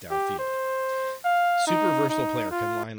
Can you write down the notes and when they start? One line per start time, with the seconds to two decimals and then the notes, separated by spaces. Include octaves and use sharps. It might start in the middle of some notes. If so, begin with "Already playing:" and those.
0.10 G4
0.39 C5
1.24 F5
1.67 D#4
2.09 D#4
2.51 F4